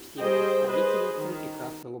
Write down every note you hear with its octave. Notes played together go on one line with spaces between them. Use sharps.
G3 G#4 C5 D#5 G5
G#4 B4 C5 D#5
D#3